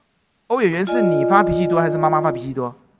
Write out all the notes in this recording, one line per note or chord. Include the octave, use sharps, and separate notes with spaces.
F4 D5 D#5 G#5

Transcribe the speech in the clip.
欧演员是你发脾气多还是妈妈发脾气多？